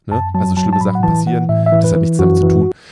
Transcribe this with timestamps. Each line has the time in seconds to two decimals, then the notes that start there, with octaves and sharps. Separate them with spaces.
0.12 F#2 A5
0.35 F#3 A5
0.57 F#3 A5
0.73 A5
0.81 A2 B5
0.95 F#5
1.03 E3 A5
1.26 E3 F#5
1.49 A2 E5
1.66 E5
1.72 E3
1.84 B4
1.96 E3
2.19 F#2 F#4
2.42 E3